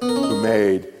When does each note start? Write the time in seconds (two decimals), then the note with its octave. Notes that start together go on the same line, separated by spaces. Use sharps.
0.02 B3
0.09 A#4
0.16 C#4
0.23 D#4
0.30 A#4